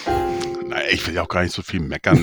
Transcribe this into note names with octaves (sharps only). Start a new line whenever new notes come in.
C4 F4 G4 G#4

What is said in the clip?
Naja, ich will ja auch gar nicht so viel meckern.